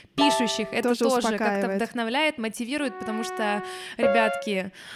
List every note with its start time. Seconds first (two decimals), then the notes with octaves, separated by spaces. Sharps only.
0.18 G4 E5 A5
2.79 F#4
4.03 C#5 F5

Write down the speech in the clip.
пишущих, это тоже, тоже как-то вдохновляет, мотивирует, потому что, ребятки,